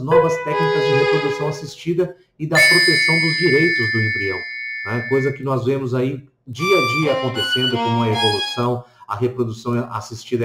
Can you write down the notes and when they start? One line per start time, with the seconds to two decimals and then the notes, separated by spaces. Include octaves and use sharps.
0.11 B4
0.52 G#4
2.55 A6 C7 C#7
6.60 D6
7.05 C4
7.36 F#6
7.72 A#3
8.13 G#5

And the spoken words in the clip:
novas técnicas de reprodução assistida e da proteção dos direitos do embrião. Né? Coisa que nós vemos aí dia a dia acontecendo como uma evolução, a reprodução assistida